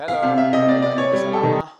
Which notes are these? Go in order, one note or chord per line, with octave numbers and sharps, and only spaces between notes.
F5
C3 F5
E5
C3 D#5
D5
C3 D5
C#5
G3
A4
D#3